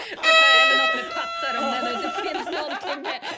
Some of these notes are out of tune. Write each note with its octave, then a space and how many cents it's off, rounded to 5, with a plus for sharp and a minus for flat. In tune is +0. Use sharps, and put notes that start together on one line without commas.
E5 -40
E5 +35